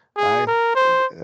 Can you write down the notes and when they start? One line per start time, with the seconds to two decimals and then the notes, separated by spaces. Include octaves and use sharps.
0.17 G#4
0.47 A#4
0.75 C5